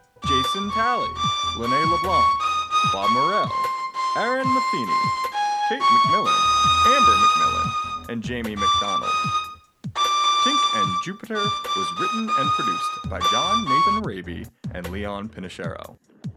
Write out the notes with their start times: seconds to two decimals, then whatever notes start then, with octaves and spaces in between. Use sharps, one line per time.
0.24 D6
0.70 C#6
1.17 D6
1.64 C#6
2.10 C#6
2.41 D#6
2.71 D#6
3.03 C#6
3.48 C6
3.96 C6
4.42 C6
4.87 C6
5.33 G#5
5.81 C#6
6.26 D#6
8.58 D6
9.04 D#6
9.97 D6
11.36 D6
11.67 D6
11.98 D#6
12.29 D#6
13.21 D6
13.68 C#6